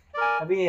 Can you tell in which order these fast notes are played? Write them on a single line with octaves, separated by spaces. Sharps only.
D5 A#4 G#5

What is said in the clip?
Tapi